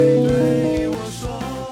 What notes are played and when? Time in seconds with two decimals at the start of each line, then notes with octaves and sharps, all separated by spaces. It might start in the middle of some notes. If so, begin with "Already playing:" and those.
Already playing: C#3 D#4 B4
0.17 B3
0.40 D#4
0.64 D#4